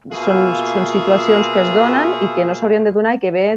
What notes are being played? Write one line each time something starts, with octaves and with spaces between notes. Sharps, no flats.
B2 A#3 F4 G#4 E5 F5